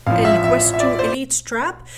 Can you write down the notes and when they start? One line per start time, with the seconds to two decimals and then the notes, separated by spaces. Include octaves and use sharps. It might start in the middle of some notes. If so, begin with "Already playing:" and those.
0.06 A1 A2 F3 F5
0.25 E5
0.44 E5
0.74 E5
0.80 D5
0.99 C5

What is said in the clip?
ال Quest 2 Elite Strap